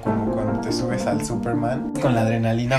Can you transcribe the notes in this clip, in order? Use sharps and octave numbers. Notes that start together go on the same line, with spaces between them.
C2 A3
A3
A#2 C4
A3 C4
C2 A#3
A#3
A#2 D4
C4
G2 C4
A#3
D3 A3
G2 A#3
D3 D4
A#3
D2 A#3
D4
D3 C4
E4
D2 C4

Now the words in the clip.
como cuando te subes al Superman con la adrenalina